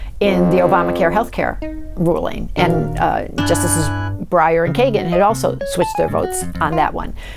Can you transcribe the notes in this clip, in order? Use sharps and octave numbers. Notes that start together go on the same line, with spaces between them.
F2
D#4
A#2 D#3 D4 F#4 A#4 F5
G2 D4 E4 G#5 F#6
C#3
F#4
D#5
C3
C#5
A5
G#5
G#2
F#4
F2
F2
F4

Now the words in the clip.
in the Obamacare health care ruling. And uh, Justices Breyer and Kagan had also switched their votes on that one.